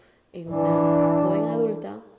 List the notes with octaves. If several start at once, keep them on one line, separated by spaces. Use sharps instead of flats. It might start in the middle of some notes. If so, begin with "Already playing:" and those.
E3 D4